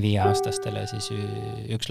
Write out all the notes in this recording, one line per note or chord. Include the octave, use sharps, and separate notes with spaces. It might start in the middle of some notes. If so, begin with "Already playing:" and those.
G4 F#5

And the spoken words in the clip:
viieaastastele siis üks